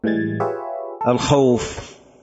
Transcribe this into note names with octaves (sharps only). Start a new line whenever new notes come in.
A2 E3 G3 G#3 G#6 A6
F4 G4 G#4 B4 C#5 E5
A4